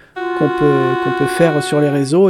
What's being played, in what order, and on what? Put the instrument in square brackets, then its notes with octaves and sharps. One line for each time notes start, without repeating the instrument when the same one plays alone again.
[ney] F4 [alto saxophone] F#4